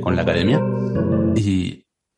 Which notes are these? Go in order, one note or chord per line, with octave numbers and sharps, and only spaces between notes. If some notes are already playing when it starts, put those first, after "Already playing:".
Already playing: B2 G3
A4 B4
A#4 C5
B2 G3 A#4 C5
F#2 C#3 E3 A3 B4 C#5
C5 D5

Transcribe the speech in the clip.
con la academia y